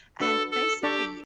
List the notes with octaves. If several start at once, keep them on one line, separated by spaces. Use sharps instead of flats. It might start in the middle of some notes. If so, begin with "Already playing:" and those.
D4 F#4 A4 B4
A4
D4 G4 A4 D5 A5 C#6